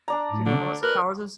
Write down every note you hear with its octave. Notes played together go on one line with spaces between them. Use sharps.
D4 D5 A#5
D3
A#4 B4